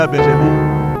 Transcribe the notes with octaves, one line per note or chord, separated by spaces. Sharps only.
D2 A4
D#3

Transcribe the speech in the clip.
à Benjaville